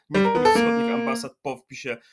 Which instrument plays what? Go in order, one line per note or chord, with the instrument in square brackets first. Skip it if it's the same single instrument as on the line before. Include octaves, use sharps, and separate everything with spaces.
[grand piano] G3
A#4
B3
A4
A#3